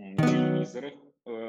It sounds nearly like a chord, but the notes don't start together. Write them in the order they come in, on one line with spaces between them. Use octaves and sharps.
D#3 B3 F#3